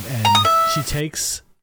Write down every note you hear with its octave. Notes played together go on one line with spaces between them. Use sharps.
A#5
D#6
E5